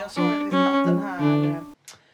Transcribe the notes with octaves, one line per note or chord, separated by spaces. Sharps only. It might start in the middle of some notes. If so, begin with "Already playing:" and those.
F3 D4
F#3 C#4
F3
D3 D4